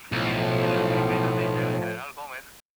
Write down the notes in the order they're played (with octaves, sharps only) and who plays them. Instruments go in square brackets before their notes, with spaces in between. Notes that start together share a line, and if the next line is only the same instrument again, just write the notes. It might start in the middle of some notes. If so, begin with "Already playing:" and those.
[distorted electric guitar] B1 [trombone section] A2 F3